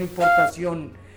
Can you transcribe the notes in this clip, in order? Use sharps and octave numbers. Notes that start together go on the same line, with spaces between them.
F5